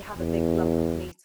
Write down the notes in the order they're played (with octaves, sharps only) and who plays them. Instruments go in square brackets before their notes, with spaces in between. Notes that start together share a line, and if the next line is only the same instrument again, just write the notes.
[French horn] E2